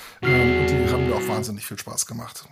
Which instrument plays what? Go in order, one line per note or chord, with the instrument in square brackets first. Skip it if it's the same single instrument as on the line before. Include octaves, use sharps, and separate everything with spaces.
[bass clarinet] E2 [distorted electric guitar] C3 G3 [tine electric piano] F#4 F6 C7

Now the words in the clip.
ähm, und die haben mir auch wahnsinnig viel Spaß gemacht.